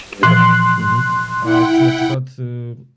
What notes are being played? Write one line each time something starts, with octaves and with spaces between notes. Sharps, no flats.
A#2 E3 F3 C6 F#6
E4 F#5 G5